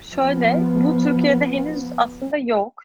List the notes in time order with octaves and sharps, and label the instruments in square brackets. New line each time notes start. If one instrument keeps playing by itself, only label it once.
[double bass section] F3 B3